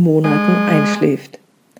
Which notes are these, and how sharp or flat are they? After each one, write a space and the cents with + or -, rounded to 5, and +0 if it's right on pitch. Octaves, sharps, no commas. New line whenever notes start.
G#3 +0 D#5 -35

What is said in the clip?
Monaten einschläft.